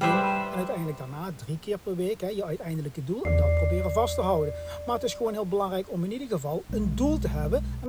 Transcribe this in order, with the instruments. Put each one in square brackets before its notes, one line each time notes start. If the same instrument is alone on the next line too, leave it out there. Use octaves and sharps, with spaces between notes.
[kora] G3 B4 C5 E5
[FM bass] E2 [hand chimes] D5 C7
[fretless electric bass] B1 G#3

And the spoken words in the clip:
doen. En uiteindelijk daarna drie keer per week, hè, je uiteindelijke doel. En dat proberen vast te houden. Maar het is gewoon heel belangrijk om in ieder geval een doel te hebben. En